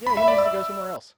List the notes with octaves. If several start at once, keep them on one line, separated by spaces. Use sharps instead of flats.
B5
E5
D5
E6